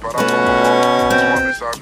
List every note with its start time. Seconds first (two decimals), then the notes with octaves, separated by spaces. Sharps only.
0.18 B2 A3 C#4 F4 F#4 B4
1.10 C4 G5